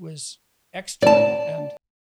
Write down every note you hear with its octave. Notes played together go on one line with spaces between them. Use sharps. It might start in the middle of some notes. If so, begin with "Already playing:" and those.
D5 A5